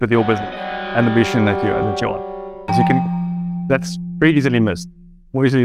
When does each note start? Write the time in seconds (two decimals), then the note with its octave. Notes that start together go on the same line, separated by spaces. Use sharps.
0.14 F2 B2 F#3 F#5
0.53 F#3 G3 G4 D#5
2.68 F3 G5 A#5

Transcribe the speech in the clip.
with your business and the mission that you that you're on. As you can, that's very easily missed, more easily